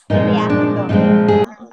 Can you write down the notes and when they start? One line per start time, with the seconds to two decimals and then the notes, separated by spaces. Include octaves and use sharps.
0.10 A#2 F3 G#3 C4 D#4
0.50 D4
0.89 A#2 F3 G#3 C4 D#4
1.28 G#4